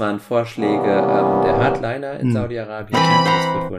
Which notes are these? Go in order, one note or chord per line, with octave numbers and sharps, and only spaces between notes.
C3 E3 G3 A#3 B3 C#4
E3 C4 B5
C5 F#5 A#5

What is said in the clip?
waren Vorschläge ähm, der Hardliner in Hm, Saudi-Arabien, okay. aber das wird wohl